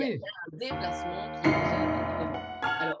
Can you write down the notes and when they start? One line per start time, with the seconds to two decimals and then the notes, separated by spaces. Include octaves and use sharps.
0.70 D#2
1.44 F1 A#1 D#4 C7 C#7
2.34 F#5
2.62 F#5 A5 F6 G#6